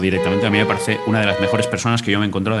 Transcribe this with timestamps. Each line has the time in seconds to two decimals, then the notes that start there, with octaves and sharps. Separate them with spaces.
0.14 G#4 B4
0.52 G4 A#4
0.89 G#4 B4
1.27 B4 D#5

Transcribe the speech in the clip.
directamente, a mí me parece una de las mejores personas que yo me he encontrado